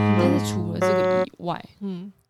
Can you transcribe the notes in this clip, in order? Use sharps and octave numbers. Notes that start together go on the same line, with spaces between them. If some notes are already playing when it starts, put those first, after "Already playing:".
Already playing: G#2
F3
F#3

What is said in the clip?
但是除了这个以外，嗯。